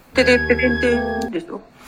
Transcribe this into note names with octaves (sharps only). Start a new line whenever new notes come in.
D#2 G#6
A3 A#3 G4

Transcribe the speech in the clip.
ててんててんてんでしょ？